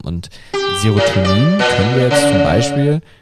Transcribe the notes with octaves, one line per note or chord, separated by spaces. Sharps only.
G4
A2
D5
A#2
C#3